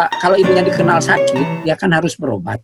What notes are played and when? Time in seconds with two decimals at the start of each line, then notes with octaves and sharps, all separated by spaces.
0.12 A#5
0.42 G2 A#2 F3 D4 C#5 D5
0.74 D2 A2
0.91 C3
1.17 C#5
1.36 E3 A5 A#5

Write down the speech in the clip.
kalau ibunya dikenal sakit, ya kan harus berobat.